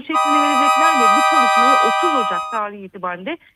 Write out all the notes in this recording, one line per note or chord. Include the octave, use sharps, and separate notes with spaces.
D#5 G5 B5 D6 D#6